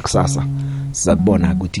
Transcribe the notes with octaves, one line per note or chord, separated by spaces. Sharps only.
C#3
G#3
F#3
G#3
F#3